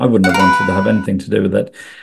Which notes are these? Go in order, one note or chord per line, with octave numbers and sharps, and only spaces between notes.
F#5
F5
A#4
B4